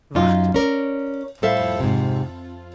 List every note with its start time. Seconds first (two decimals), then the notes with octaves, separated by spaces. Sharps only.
0.15 F#2 D#4 F4
0.54 C#4 A#4 D5
1.42 A2 G3 A4 C5 E5 F5
1.80 G#2 C3